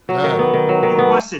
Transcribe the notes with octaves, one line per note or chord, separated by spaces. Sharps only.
F#3
D#3
B3
D#3
F#3
D#3
B3